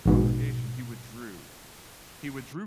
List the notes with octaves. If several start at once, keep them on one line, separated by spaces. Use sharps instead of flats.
A#1 G#2 B2